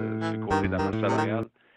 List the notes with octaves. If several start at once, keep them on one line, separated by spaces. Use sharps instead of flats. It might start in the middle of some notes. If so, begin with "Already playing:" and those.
Already playing: A2
E3
G2 D#3
F#2
G2 D#3
A2
C3
D#3